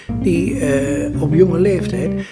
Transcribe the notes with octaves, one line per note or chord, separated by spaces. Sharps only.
A#1 G#2 A#3
C4
C#4
C#4
C4
D4
D2 C3 C#4
G3
F#3
G#3
F#3
G3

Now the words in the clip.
die uh, op jonge leeftijd